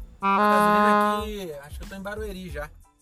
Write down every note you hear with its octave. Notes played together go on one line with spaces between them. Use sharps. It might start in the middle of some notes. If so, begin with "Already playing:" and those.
G3
G#3